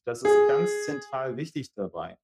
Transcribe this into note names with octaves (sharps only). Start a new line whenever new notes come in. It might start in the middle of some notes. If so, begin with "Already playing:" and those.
G#4